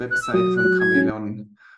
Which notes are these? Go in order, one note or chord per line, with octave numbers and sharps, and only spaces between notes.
F#6
E6
F#3 D#6
F#6
F#3
G#6
C#4